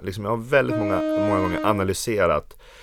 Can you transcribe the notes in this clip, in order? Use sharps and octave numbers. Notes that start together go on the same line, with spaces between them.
D#4